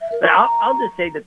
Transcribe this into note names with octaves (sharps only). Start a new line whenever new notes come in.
E5
A#4
C#6
A#5